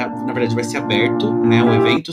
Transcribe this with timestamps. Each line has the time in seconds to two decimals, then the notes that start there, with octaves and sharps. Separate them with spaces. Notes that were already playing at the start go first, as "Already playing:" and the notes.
Already playing: A#3 D4
0.13 A#2
0.35 A#2
0.57 A#2
0.78 A#2 D4 F4
1.00 A#2 D4 F4
1.22 A#2
1.44 A#2
1.56 F4
1.66 A#2 E4 G4